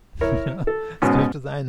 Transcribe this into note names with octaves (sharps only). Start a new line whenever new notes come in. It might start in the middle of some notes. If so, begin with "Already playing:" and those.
E4 A#4 C#5
A4
G#2 B2 C#4